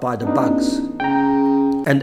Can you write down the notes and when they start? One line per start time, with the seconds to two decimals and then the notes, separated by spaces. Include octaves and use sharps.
0.22 A1 B3 D4 D#4
1.00 C#3 G5 A#5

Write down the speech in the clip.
by the bugs. And